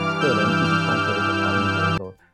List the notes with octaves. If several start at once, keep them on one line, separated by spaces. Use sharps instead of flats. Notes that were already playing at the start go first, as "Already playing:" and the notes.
Already playing: G2 E3 D6 F6
E6 G6
D6 F6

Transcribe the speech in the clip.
个人自己创作的一个陶艺的一个